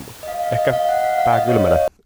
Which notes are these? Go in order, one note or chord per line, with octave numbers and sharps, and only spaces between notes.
D#5
F5
F5
D#5
F5
F#5
F5
F5
D#5
C#5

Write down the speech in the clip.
Mutta ehkä pää kylmänä.